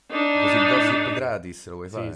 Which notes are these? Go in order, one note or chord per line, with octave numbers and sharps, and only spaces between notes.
D4 D#4